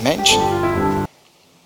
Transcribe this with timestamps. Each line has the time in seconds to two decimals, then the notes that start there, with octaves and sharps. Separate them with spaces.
0.19 G4
0.27 G2 D3 F3 A4
0.40 G4
0.51 F4
0.63 E4
0.75 G2 D3 F3 G3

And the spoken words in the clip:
Menschen.